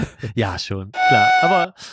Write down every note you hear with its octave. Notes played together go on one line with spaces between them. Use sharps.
F#5